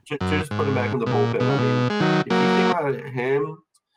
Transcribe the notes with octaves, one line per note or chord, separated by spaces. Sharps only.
F#2
G#2
B2
A#2
B2
C#3
B2
G#3
D#3 F#3
F#3 A#3